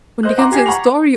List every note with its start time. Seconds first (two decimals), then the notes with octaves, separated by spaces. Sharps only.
0.23 C5 D#5 F#6
0.37 F4 F#5 A#5 C6 D6
0.52 G4 G#5 G#6 A#6 C7
0.66 F#5 A#5 B5 C#6 F7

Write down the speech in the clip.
und die ganze Story